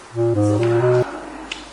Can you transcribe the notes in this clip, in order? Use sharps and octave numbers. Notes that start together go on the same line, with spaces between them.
A#2
G#2
A#2
B2